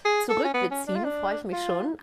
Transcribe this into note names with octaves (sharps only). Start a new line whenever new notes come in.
G#4
A4
C#4
B3
C#4
D4
F4
D4
F4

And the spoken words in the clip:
zurückbeziehen. Freue ich mich schon.